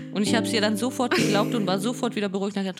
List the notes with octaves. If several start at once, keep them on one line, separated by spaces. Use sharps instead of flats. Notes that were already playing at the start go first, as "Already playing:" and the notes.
Already playing: D#3 C4
A2 G3 D4 G4
D#3 A3 C4 G4 A#4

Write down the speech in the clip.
Und ich habe es ihr dann sofort geglaubt und war sofort wieder beruhigt und gedacht,